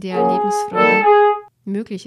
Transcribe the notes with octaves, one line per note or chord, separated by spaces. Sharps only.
C#3 F#3 A#3 G#4
D#3 G3 A#3 A4
G#4